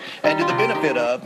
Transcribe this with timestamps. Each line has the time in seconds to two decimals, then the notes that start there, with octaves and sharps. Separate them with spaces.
0.24 G3 D#4
0.41 F4
0.49 C3
0.58 G4
0.75 D#3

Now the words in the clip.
and to the benefit of